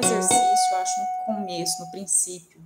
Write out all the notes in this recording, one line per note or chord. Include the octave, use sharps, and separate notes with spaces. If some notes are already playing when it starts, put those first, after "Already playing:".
F#3
F#5